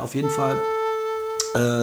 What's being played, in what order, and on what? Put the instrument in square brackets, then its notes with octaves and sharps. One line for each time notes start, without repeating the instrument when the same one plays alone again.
[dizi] A4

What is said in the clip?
Auf jeden Fall, äh,